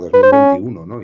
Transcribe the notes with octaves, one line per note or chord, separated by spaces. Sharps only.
B4
C5
C#4